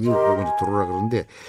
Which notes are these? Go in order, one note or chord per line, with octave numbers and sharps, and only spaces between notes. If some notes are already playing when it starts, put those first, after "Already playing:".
G4 A#4 D#5 C6
G#5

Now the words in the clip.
미국 보고 이제 들어오라 그러는데